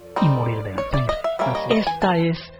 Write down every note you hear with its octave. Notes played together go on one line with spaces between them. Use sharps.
G3 C4 D#4
C#5
D5
D#5
E5
G3 A#3 C#4 E5
D#5
D#5
G#5
A5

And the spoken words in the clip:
y morir de hambre. Es. Esta es